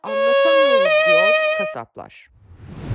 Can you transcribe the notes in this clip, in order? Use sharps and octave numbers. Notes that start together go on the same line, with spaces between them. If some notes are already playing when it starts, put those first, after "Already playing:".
C#5
D#5